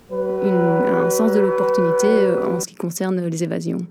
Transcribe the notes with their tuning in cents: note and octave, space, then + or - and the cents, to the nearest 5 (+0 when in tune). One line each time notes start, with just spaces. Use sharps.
F#3 +40 B4 +0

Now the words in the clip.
un sens de l'opportunité euh, en ce qui concerne les évasions.